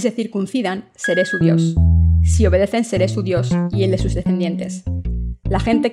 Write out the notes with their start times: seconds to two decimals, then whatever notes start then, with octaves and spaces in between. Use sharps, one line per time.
1.04 G#6
1.41 E3
1.77 E2
2.96 A2
3.37 B2
3.51 F3
3.73 A2
3.99 A1
4.26 F#3
4.87 F2
5.05 A#1
5.45 A1
5.73 D4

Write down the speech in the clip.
se circuncidan seré su Dios. Si obedecen seré su Dios y el de sus descendientes. La gente